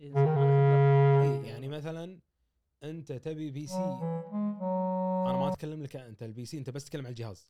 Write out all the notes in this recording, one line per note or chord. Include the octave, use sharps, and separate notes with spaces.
C#3
D#3
C#3
F#3
E3
G#3
F#3